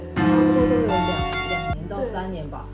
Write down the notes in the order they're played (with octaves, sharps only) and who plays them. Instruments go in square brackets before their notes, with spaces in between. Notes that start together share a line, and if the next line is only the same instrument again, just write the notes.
[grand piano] G#2 F3
[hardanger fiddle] F#4 F5 [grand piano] A5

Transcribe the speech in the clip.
差不多都有两两年到三年吧。